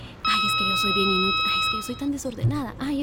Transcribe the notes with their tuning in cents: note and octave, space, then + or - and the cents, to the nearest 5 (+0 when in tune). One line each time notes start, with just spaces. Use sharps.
E6 -45